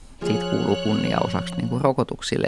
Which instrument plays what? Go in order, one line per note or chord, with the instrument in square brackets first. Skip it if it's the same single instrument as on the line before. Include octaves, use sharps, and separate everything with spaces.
[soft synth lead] F3 [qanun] F4 G#4 [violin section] C#5 F#6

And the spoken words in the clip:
siitä kuuluu kunnia osaksi niin kuin rokotuksille.